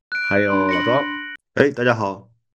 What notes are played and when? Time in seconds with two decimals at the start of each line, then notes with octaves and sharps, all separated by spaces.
0.12 F#6 D7
0.50 D4 B5 C6
0.69 A#6 C#7 F#7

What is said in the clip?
还有老庄。哎，大家好。